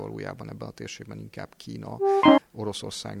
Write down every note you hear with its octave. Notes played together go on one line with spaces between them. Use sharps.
G4
C#4 D#4 A#5 C6